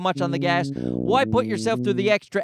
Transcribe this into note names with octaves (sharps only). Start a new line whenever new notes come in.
C#3
B1
A2
B2